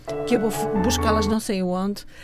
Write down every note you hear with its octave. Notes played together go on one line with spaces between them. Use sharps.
D3 E5
D3 F#5
D3 G#5
E2 A5
D3 C#6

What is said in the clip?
que eu vou buscá-las não sei onde,